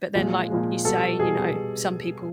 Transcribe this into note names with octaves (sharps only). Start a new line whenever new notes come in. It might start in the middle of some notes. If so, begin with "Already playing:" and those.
A#2 F3 G#3
A#2 F3 G#3
B2 G3 A4
B2 G3 G#4